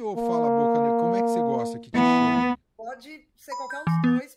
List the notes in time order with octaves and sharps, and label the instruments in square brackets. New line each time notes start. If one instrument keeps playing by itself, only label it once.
[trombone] A#3
[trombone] E3 [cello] B3
[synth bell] B5
G6
E3
B3